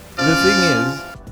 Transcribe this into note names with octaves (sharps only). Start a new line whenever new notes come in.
F3 C#4 D5 F6